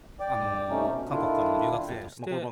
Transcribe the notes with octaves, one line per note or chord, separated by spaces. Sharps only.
D5 G5 D6
C3 A3 C#4 D#4
B2
D3 D#3 D4 E4 F4